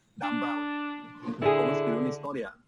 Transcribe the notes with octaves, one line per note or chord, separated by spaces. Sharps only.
D4
D3 E4 G#4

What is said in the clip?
Dan Brown, de cómo escribir una historia.